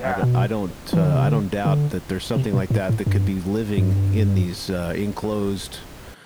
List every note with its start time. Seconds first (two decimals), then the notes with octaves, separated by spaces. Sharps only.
0.22 B2
0.93 E3
1.05 D3
1.15 C3
1.26 D3
1.65 D3
2.36 C3
2.53 B2
2.70 A2
2.89 A2
3.06 G2
3.77 G2